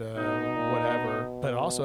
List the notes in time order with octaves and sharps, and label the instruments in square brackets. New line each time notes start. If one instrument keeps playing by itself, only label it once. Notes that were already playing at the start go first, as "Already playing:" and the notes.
[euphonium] B2 [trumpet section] D#4
[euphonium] A#2
B2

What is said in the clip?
uh, whatever, but also